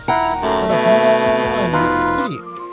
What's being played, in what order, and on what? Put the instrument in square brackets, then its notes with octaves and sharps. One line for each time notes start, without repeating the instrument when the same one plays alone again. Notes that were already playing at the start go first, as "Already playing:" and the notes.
[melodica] E4 [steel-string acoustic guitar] F#5 G5 A#5
[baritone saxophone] F#2 [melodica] A3
[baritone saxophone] B2 [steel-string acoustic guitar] E5
[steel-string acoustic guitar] D#4 [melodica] F4 B4